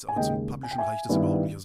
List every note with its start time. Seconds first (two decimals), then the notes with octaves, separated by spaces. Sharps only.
0.09 G#5
0.16 D#2 C#3 G#3 D#5 G5
0.63 G#5
0.71 G5
0.78 E5 G#5
1.09 G2 D#3 G3 B3 E4